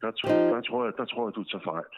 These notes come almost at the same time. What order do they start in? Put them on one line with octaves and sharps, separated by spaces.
G4 F3 D#4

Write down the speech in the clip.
Der, der, tror jeg, der tror jeg, du tager fejl.